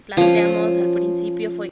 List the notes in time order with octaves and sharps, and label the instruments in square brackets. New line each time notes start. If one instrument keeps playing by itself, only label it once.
[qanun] F3 C#4